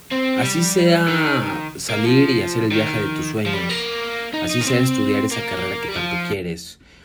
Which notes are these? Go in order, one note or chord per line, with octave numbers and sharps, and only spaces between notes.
C4
G3
D#3
A#3
F3
D#3
F3
G3
A#3
D#4
D#4
A#3
C4
A#3
G3
F3